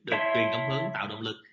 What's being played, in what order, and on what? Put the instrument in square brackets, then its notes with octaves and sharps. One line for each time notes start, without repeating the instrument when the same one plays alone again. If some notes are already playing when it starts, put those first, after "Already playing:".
[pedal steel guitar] E4 C#5 E5 A5 C6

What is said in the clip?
được truyền cảm hứng tạo động lực